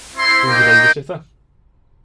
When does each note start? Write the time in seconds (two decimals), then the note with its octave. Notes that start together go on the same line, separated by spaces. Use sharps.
0.16 C4 E4 C6
0.47 A#3 D#4 G5